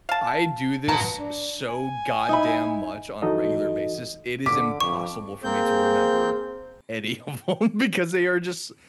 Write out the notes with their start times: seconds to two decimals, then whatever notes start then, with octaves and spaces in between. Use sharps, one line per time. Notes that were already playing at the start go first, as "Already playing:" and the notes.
0.09 F5 A5
0.89 B2 D3 B4 A5 A#5
1.17 D4
1.68 G#5
2.29 D#4 E4 B5
3.22 E3 D#4 F#4 A4 D#5
4.46 D3 D6 B6
4.80 F2 C#6
5.44 A#3 C4 G#4 C5 G6